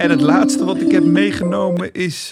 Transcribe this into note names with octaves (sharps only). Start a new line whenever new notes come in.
D4
C4
D4
E4
D4
C5